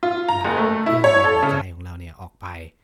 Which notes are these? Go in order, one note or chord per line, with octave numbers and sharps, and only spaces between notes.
F4
A#5
F#1
A3
E4
C#5
A4
C#3